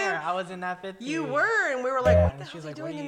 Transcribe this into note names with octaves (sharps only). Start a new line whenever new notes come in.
F2 D#5